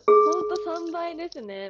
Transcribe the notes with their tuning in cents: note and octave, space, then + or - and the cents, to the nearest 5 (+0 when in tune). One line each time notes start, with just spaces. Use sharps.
G#4 +25